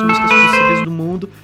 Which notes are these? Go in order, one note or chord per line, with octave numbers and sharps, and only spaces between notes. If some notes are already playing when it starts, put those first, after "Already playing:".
Already playing: A3
A4
A3 B4
C5